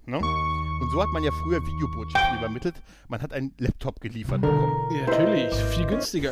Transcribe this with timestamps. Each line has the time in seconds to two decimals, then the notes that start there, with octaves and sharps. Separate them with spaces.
0.20 D#2 C#6
2.15 G5
4.24 C3 G3
4.43 B1 D3 E3 A#4
5.07 E4 C5 D#5
5.52 G#1 D6
5.92 C#4 D4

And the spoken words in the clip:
ne? Und so hat man ja früher Videobotschaften übermittelt. Man hat einen Laptop geliefert bekommen. Ja, natürlich. Viel günstiger